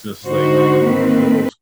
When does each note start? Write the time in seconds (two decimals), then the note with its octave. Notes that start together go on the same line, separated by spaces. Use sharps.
0.25 G#2 D3 D#4 F#4 C5
0.82 D#3 A#3 C4 B4